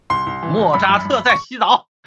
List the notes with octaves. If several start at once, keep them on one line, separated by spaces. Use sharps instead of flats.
C2 C6
C2
E3
C2
F#2 B5
F#2
F#2
C#6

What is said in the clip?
莫扎特在洗澡。